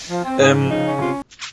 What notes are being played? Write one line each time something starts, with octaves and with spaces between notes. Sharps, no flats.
F3
C4
G#2 G#4
F3
C#3 D#4
C#4
C3 F4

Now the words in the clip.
Ähm,